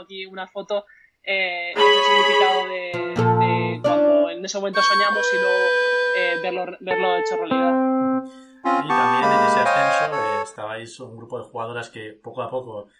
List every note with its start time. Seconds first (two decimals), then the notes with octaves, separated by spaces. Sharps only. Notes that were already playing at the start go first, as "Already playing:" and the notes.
1.76 G#4 C#5 B5
2.94 F3
3.16 A#2 F3 A4
3.84 C#4 D4 D5
4.75 C#6 G6
5.16 B4
6.91 A4
7.51 C4
8.65 C4 C#4 F4
8.89 B3 G4 A5 C#6
9.22 G#3 A#3 G4 B5
9.65 C5 C#5 D#5 F5 G5 G#5
10.12 A4 C#5